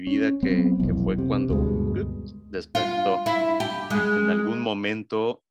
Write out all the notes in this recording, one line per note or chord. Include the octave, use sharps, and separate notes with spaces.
C#4
F#3 B3 C4
F1 B1 E2
C3
D2 G2 B2 G#3
F4
E4
G4
G#3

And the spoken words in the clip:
vida que, que fue cuando despertó. Mm. En algún momento